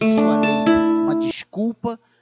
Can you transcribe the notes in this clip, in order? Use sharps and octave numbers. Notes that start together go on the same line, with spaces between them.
A3
D4
A5
E4